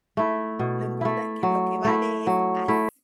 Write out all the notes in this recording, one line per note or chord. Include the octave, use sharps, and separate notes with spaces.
A3 E4
B2
A3 E4
F#3
A3 E4
F#3
A3 E4